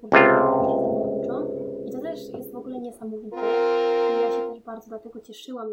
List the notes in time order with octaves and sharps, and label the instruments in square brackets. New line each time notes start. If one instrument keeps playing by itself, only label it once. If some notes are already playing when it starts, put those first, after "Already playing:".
[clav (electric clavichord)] C#2 C3 F4
[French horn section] C4 F4 A#4